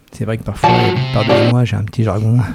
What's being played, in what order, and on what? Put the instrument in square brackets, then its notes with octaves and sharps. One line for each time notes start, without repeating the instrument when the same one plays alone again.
[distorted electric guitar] F3 F#4 [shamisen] A5
[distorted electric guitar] C3
[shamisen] F3 G3 D4 [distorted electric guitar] C4 D#4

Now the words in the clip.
C'est vrai que parfois, pardonnez-moi, j'ai un petit jargon.